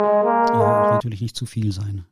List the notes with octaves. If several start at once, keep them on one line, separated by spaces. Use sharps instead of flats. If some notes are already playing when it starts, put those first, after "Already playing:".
Already playing: G#3
A#3
G#3